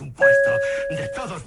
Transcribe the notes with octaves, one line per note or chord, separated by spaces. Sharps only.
C#5 G#6